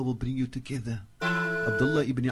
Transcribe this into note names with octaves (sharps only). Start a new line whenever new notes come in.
E3 E4 A4 F#6